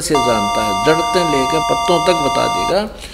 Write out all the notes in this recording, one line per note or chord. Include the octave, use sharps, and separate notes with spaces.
F5 A#5 D6